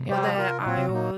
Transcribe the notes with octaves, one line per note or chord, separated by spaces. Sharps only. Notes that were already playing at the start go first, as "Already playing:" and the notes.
Already playing: C3
G4 C5
G4
F4 A#4
D#4
A#2 C4 F4
C3
A#2 A#3 D#4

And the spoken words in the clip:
Ja. Og det er jo